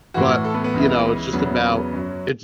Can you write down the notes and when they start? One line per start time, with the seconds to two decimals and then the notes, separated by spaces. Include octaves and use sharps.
0.14 A2 E3 F#4
0.45 A4
0.54 B3
0.64 B3
0.74 C#2 C#3 E3
1.33 E2 C#3 F#3 B3
1.93 F#2 F#3